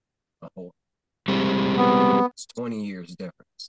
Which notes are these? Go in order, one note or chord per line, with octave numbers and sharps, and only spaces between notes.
G3 G#3 C4
B3